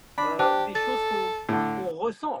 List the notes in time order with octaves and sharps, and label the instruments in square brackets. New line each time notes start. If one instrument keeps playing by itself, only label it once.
[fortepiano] D4 [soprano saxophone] B5
[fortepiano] D4 [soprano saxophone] G4 [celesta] C5 A5 F#6
[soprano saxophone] A4 [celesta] A6
[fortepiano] A2 D3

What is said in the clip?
euh, des choses qu'on ressent.